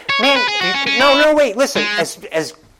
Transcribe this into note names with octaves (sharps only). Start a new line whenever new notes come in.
C#5
C#5
B4
G#4
F#4
C#4
C#4
E4
G#3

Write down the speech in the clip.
man, you, no, no, wait, listen, as, as,